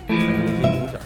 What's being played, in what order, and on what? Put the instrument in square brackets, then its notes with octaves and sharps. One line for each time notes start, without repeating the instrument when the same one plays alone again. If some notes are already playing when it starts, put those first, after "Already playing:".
[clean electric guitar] E3 F3 G#3 [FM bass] A3
[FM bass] C3 [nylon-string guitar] E5